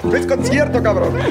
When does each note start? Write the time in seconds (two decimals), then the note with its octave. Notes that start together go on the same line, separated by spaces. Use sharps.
0.04 F2
0.38 F1
0.73 F1
1.07 C3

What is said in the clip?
No es concierto, cabrón.